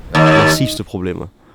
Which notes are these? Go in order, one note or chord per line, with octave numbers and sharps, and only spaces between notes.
D#2